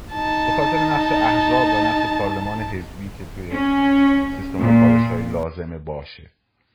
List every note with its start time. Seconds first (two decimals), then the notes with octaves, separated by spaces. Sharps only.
0.13 D#4 A5
3.50 C#4
4.59 A#2